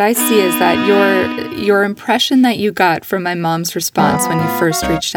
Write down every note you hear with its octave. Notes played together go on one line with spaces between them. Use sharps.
B3 D#4
D3 G3 A3 B3 C#4 B5
F3
A2 F4
F#4 F5
C2 D#4 C#5 G6 G#6